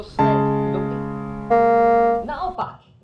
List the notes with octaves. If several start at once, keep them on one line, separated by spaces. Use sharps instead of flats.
C#3 G#3 A5
A#3